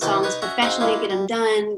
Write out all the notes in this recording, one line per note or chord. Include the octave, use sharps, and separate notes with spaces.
C3 D#3 E3 G5 A5
D#4 B4 C#5
C#4 F#4 E5 A#5
C4 D#4 F#4 G#4 F5 G#5
G#3 A#3 C#4 E4 F4
G3